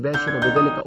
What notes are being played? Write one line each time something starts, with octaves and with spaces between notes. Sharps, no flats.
D3 G6
G#6
D#4 G6
D#6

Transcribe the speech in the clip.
باشر وبذلك